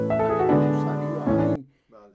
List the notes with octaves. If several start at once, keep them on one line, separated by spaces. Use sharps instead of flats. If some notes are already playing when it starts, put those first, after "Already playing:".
Already playing: A2 E3 A3 C#4 B4
E5
A4
G#4
F#4
D3 G#3 B3 D4
A2 E3 A3 C#4
D4